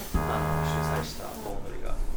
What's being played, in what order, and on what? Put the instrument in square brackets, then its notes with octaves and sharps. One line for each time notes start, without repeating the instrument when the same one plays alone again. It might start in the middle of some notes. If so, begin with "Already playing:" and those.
[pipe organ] D#2 G#4 [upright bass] D#3